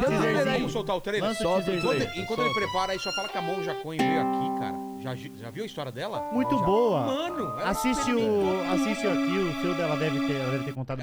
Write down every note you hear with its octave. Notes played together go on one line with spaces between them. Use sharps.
D#3 G4
E5
E6
F5
C#6
B5
F6
G4
G3 C4
D4
B5
C6
D#5
F5
A4
G#4
C#4 E5 D6